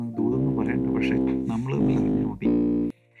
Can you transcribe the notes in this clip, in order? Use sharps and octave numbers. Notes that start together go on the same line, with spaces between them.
G2
C2
G#1
A#1